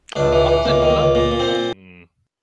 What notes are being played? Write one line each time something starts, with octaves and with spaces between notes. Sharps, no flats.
C#2 D4
E3
E3
C#2 A#3
D#3
A#3
C#2
A#2 A#3
A#2
C4
A#2